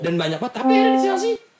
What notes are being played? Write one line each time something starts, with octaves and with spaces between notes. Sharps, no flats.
C4